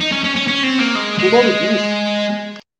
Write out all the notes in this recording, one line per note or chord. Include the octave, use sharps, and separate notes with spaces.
D#4
C#4
C#4
C#4
C#4
C4
A#3
G#3
G#3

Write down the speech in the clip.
O nome disso